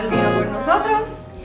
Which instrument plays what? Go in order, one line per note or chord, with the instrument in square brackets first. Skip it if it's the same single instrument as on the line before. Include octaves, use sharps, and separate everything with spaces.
[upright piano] A#2 F3 C4 F4 [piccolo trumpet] G#4